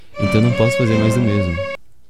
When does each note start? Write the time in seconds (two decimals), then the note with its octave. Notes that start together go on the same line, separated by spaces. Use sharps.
0.18 C#3 F#3 A3 D5
0.54 C#5
0.89 E2 B2 G3 C5
1.25 C#5